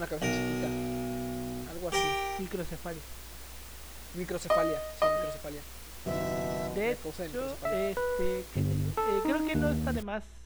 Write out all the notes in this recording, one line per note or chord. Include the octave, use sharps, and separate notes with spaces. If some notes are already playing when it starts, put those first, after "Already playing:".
B1 A#4
G4 A#4 G5
D#5
D#5
F#1 D#2 B2 E5
E5
B4
G1
A4
D#4
D#2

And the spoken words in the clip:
la cabeza chiquita. Algo así. Microcefalia. Microcefalia, sí, microcefalia. De hecho, este, eh, creo que no está de más